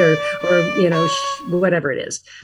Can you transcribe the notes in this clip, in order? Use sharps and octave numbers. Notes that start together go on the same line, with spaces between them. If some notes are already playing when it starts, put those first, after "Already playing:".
Already playing: D5
D5
C#5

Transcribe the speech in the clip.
Or or you know sh- whatever it is,